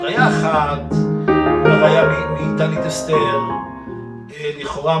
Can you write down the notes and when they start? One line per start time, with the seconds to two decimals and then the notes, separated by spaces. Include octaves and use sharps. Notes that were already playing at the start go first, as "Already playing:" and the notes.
Already playing: F4
0.17 D#3 G#3
0.53 D#2
0.91 D#3 G#3
1.28 D#2 D#4 G4
1.46 F4 G#4
1.65 D#3 G#3 G4 A#4
1.83 G#4 C5
2.02 D#2 A#4 C#5
2.39 D#3 G#3
2.76 C2 C5 D#5
3.13 A#2 G3 A#5 C#6
3.50 C2 G#5 C6
3.87 A#2 G3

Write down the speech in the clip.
ראיה אחת, ראיה מתענית אסתר, לכאורה